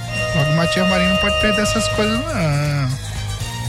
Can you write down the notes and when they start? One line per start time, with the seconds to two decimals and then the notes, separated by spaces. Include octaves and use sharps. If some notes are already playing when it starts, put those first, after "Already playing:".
0.10 D#5 F7